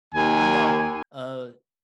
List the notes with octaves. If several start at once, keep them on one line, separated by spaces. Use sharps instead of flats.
D#2 G#5